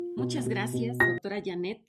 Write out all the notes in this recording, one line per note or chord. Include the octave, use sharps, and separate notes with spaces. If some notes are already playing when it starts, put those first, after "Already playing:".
Already playing: F4
B2
B2
B2
F4 A#6